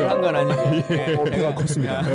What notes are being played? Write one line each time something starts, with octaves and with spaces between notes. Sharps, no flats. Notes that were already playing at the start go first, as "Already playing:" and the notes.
Already playing: D#5
C5
C#5
C5
E5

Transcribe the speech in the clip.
제가 한 건 아니고. 예, 어깨가 제가- 컸습니다.